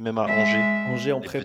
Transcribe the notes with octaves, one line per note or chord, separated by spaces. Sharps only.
G#3 E5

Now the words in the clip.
Même à Angers, Angers en les prépa.